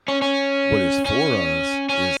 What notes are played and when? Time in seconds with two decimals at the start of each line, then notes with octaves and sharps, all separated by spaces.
0.08 C#4
0.22 C#4
1.05 C#4
1.89 C#4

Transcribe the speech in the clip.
What is for us is